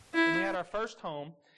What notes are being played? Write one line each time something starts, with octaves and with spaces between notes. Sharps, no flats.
E4